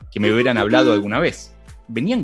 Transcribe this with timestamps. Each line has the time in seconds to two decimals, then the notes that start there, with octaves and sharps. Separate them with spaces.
0.23 F4
0.39 F#4
0.55 F4
0.70 D#4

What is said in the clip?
que me hubieran hablado alguna vez. Venían